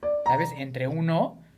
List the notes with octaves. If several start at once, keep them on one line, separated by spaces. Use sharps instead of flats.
D5
A#5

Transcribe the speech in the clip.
¿sabes? Entre uno